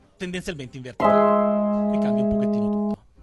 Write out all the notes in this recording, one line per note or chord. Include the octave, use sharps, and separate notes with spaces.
G#3 E5 C6